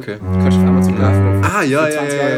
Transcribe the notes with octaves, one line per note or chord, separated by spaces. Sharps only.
F#2
G2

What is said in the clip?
Okay. Kannst du auf Amazon kaufen, ich, Ah, ja, ja, ja, ja.